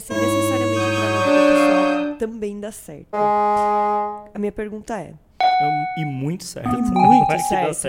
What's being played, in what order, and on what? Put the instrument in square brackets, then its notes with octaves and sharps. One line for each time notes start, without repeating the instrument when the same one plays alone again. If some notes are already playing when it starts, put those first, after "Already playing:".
[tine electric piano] G#2 E4 [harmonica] C#5
[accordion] F#3 D#6 G6
[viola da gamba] D4
[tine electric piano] F5
[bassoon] G#3
[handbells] F#5
[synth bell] B3
G5 G#5